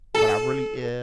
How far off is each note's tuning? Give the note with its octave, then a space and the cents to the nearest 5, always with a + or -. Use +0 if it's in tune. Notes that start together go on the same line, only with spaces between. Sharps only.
A4 -25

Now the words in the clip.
but I really